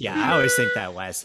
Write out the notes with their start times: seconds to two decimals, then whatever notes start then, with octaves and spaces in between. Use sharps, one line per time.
0.15 D#4
0.23 C4
0.31 B4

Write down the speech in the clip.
Yeah, sure. I always think that Wes